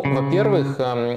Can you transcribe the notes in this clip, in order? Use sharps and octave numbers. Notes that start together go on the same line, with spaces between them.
C#3